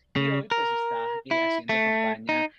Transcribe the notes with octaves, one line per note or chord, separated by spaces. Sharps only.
C#3
A#4
E4
A3
D#4